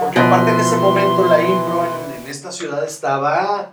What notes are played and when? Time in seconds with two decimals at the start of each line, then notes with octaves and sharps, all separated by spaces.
0.16 B2 E3 F3 C6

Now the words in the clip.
Porque aparte en ese momento la impro en, en esta ciudad estaba.